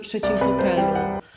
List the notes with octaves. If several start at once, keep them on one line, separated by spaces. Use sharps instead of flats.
C2 D5
C3 B4
C2 C5
G3 G5
F#5